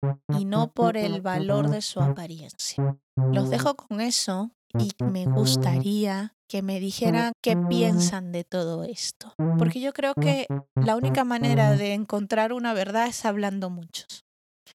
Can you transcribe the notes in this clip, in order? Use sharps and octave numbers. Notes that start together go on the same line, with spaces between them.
C#3
D3
D#3
F3
F3
E3
D#3
C#3
D3
C#3
C#3
C3
A#2
B2
C3
F3
E3
F3
D#3
E3
D3
D#3
C#3
C3
C3
C#3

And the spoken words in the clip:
y no por el valor de su apariencia. Los dejo con eso y me gustaría que me dijeran qué piensan de todo esto, porque yo creo que la única manera de encontrar una verdad es hablando muchos.